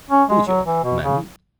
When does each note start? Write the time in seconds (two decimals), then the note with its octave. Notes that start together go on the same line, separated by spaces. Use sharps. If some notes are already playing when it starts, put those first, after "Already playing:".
0.10 C#4
0.29 G#3
0.47 F#3
0.66 E3
0.84 B2
1.03 C#3